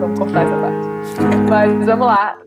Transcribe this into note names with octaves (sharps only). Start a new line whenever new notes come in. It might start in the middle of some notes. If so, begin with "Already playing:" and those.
Already playing: G#2 G#3 C#4
D#3 G#3 D#4
G#2 D#3 G#3 B3 D#4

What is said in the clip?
vamos cortar essa parte. mas vamos lá.